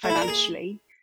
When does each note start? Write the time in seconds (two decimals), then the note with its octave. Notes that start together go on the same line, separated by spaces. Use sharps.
0.04 A3
0.10 E4
0.16 D4
0.22 A#4
0.28 G#4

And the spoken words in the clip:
financially,